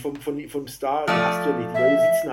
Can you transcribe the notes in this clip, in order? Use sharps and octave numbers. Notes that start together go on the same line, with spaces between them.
F3 A3 D5
E5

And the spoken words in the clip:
vom, vom, vom Star, das hast du ja nicht. Die Leute sitzen